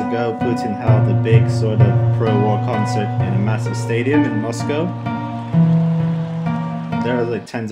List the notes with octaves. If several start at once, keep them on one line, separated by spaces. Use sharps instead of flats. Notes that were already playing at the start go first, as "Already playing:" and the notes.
Already playing: B3
B3
A#2
A#2
A#2
B3
B3
A#2
A#4
D4
A#3
A#3
E3
E3
A#3
A#3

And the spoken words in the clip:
ago, Putin held a big sort of pro war concert in a massive stadium in Moscow. There are like tens